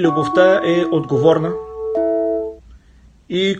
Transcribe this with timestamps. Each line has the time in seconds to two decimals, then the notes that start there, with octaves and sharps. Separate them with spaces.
0.04 D4 F#5 C#6
0.33 E4
1.14 A4
1.95 E4 E5